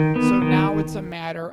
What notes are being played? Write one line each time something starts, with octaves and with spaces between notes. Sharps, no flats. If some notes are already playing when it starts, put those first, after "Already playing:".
Already playing: D#3
B3
D#3